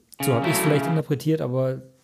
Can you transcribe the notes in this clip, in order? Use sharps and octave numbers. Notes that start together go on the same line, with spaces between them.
C#3
F#3 A3 E4
C#3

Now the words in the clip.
so habe ich es vielleicht interpretiert, aber